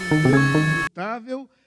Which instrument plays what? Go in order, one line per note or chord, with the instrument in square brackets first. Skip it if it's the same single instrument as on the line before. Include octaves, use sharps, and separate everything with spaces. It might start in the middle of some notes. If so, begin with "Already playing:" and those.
Already playing: [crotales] E6 A6 C#7
[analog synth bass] D#3
C3
[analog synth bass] C#3 [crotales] C#6 E6 G#6
[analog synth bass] D#3